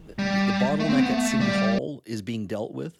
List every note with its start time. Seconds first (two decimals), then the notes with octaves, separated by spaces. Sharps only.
0.19 G3
0.80 A3
0.90 C4
1.00 B3
1.10 A3
1.40 G3